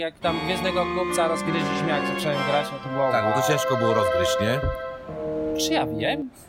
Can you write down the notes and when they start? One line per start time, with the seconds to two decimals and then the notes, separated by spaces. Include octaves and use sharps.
0.22 D#2 D3 C#6 D#6
0.64 F3
1.08 G3 D4 C5
1.45 F#2
1.88 F4 C#5
2.33 A#3 E5 G5 C6
2.88 C5 E5
5.08 D#2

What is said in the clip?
jak tam Gwiezdnego Kupca rozgryźliśmy, jak zacząłem grać, no to było Tak, wow. bo to ciężko było rozgryźć, nie? Czy ja wiem?